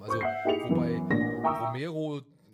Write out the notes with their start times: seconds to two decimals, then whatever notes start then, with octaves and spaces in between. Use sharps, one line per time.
0.08 C5 C#6 G6
0.21 E5 F#5 C7
0.45 D#4 E4 G4 G#4 C#7 F7
0.69 F#2 E3 B3
1.10 A1 A#2 D4 A#6
1.44 E5 G5 A#5 C#6 D#6 E6